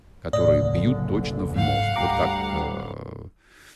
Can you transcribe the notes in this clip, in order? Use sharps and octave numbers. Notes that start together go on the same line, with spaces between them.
F#1 C2 A2 D3 D5 D#6
G#2 F5 F#5
D2 G3 G5 A#5 D6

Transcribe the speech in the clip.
которые бьют точно в мозг. Вот как э,